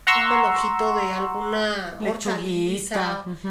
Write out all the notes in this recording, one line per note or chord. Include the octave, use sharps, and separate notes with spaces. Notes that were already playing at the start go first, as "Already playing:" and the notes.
F#5 A#5 C6 C#6 E6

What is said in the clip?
un manojito de alguna hortaliza